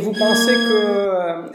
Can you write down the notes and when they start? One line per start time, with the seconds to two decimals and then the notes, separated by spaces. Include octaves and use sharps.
0.17 A#3 G#6